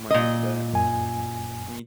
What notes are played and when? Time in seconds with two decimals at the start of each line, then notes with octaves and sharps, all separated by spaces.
0.10 A#2 D#5
0.73 F#2 G#5